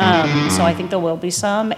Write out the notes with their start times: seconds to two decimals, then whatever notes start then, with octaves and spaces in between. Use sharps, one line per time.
0.02 G#2
0.13 E3
0.24 D3
0.35 D3
0.46 F#2